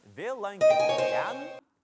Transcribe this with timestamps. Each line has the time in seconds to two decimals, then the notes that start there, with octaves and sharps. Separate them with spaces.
0.61 D#5
0.70 G5
0.80 G#5
0.89 C#5
0.98 C5